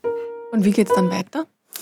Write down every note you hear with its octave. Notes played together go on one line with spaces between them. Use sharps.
A#4
B4